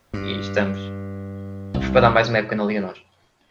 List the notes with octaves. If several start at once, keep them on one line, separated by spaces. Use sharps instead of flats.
G2
C2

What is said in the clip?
e estamos a preparar mais uma época na Liga Nós.